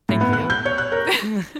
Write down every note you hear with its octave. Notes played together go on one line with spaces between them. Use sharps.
A2
B3
F#6
G6
C#5
F#6
A#4